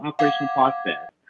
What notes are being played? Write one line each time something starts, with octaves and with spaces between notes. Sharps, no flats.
F5 F#5 D6 G#6